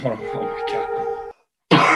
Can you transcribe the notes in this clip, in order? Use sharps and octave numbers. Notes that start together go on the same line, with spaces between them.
G#4 A#4 G5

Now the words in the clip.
Hold on. Oh my